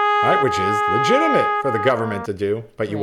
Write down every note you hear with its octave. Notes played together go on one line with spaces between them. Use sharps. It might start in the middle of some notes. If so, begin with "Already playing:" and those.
Already playing: G#4
G#4
G#4
A#3